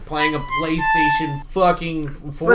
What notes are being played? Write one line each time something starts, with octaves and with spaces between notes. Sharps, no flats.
B5
C6
A5